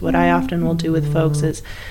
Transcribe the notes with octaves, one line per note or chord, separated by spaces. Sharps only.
C4
B3
F#3
E3
D3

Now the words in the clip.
what I often will do with folks is